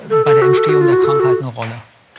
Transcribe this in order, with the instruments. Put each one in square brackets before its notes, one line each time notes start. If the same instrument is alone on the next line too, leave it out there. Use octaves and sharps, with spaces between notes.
[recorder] A4
A4
F#4
A4
F#4
F4
F#4
A4
F#4